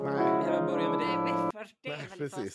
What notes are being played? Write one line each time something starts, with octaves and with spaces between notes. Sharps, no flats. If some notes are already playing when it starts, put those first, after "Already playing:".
Already playing: C#3 F3 G#3
E4 F#4
D#4 F4
D4 E4
A2 F3 G#3